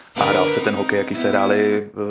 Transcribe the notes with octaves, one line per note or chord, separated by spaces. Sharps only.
D3 A#4 B4
C4 D#4
B3 E4